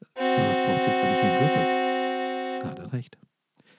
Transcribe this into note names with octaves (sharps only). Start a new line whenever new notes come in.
C4 F#4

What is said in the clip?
Für was brauchst du jetzt eigentlich hier einen Gürtel? Hat er recht.